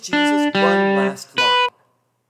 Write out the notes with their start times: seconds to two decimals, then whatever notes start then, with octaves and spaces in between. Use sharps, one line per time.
0.13 D4
0.55 G3
1.38 B4